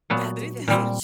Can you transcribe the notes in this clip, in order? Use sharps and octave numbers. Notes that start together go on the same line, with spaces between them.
A#2 F#3 B3
A#2 G3 C4